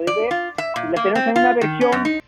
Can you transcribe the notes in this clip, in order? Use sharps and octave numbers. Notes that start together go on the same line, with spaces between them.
D5
F4
E5
A#2
A#3
C4
F4
D#3
C#4
F#2
D#4